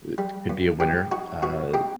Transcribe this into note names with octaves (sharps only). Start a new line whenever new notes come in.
G3
F#2
B2 G4
D#4 F#4
B2 F#4
D#4 G4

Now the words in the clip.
could be a winner. Uh,